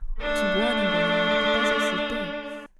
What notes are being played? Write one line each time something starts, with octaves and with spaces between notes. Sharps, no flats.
A3 D4